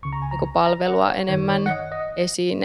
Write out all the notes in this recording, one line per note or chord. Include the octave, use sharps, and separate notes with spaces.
C#2 C#3 C#6
A#5
G#5
A#5
A#5
F#5
C#5
F#2 D#3 C#5
C#5
F#5
D#5
D#5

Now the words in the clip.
niinku palvelua enemmän esiin.